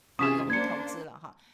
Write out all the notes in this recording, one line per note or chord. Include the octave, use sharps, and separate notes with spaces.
C3 C#4 F4 G#4 D#6 B6 E7
A#3 D4 C5 G#6 C#7